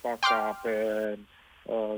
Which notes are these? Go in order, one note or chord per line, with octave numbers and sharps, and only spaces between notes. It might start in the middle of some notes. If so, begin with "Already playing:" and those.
G5 C6 D6 F6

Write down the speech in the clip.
pakāpe uh,